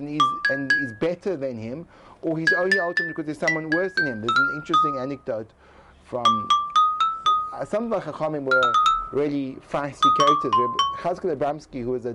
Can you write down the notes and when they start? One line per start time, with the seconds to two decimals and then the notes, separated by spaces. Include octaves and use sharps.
0.20 D6
0.45 G#6
0.70 G#6
2.47 G#6
2.72 A6
2.97 A6
3.48 B6
3.72 G#6
3.97 G6
4.29 E6
4.36 F6
4.74 D#6
6.25 D6
6.50 D6
6.76 D#6
7.00 E6
7.26 D#6
8.51 F6
8.63 E6
8.74 D#6
8.86 E6
10.03 D#6
10.20 C#6
10.27 D6
10.53 C6
10.79 C#6